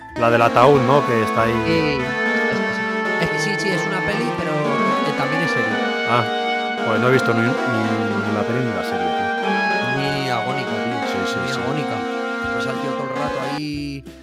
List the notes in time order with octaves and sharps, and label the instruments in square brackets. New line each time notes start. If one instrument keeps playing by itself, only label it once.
[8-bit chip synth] D#4
D4
C#4
[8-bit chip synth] A#3 C4 [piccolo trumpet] C#5
[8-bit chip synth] B3 C#4
A#3 C4
A3 B3
[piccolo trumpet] B4
[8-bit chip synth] A3 B3 [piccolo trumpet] A4
[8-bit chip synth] G#3 A#3
G3 A3
F#3 G#3
D#3
E3
D#3 F3
E3
D#3
[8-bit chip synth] D#3 F3 [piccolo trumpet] G4
[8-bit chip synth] D#3 F3
[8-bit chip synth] G#3 A#3 [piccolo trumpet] C#5
[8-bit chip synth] G3 A3
C4
B3 C#4
B3 C#4
[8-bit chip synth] C4 D4 [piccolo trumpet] D5
[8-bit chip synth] B3 C#4
A#3 C4
C4
B3
[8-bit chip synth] G#3 A#3 [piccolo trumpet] F#5
[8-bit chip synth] G#3 A#3 [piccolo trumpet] F5
[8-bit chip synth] A3 B3
A#3 C4
[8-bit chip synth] C4 [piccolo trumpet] F5
[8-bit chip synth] B3
A#3 C4
E4 F#4
C#4
A#3 C4
A#3
G3 A3
G#3 A#3
[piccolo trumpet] F#5
G5
[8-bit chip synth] A#3
[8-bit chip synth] G3 A3 [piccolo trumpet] G#5
[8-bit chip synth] F#3 G#3
[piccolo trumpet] F#5
[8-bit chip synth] F#3 G#3 [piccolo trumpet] F#5
[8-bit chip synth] G#3 A#3
C#4
[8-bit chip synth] A#3 C4 [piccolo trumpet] F5
[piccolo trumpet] F#5
F5
C5
[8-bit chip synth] B3 C#4
B3 C#4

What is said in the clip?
La del ataúd, ¿no? Que está ahí. Sí, esa, esa, esa. Es que sí, sí, es una peli, pero que, eh, también hay serie. Ah, pues no he visto ni, ni, ni la peli ni la serie, tío. Es muy agónica, tío. Sí, sí, muy sí. agónica. Ves al tío todo el rato ahí.